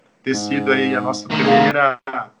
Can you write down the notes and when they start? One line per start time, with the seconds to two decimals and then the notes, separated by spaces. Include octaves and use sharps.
0.33 G#2
1.30 D2 D#3
1.45 D3 G#4 F5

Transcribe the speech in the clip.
ter sido aí a nossa primeira